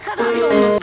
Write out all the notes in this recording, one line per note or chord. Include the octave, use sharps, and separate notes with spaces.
A#3
A#3
G#3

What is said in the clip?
kadar yolunuz